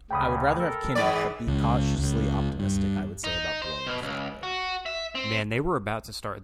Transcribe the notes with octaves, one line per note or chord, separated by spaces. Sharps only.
D2 C#3 G5 B5 D#6
A4 A#4
G#2 E3 D5
C#2
C#2
G2
D#4
C5
B2
C#2
F#4
E5
C4